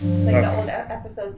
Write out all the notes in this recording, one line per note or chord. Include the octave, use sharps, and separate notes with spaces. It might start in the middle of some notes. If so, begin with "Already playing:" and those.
Already playing: G2 F3 D4